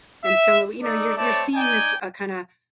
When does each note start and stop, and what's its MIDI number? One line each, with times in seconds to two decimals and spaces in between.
0.24 0.61 76
0.83 1.16 63
0.83 1.16 69
0.83 1.16 74
1.17 1.44 57
1.17 1.44 60
1.17 1.44 73
1.17 1.44 74
1.17 1.44 81
1.55 1.94 63
1.55 1.94 74
1.55 1.94 79
1.55 1.94 80